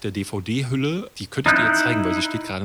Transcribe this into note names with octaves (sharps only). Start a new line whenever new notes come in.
D#4 E4 F#6 G6